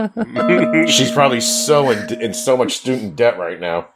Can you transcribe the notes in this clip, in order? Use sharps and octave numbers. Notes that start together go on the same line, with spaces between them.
A#3 D#5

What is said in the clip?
She's probably so in, in so much student debt right now.